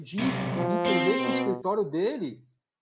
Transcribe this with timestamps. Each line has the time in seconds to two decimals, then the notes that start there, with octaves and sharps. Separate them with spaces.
0.19 B1 C3
0.56 F3
0.86 C4
1.20 B2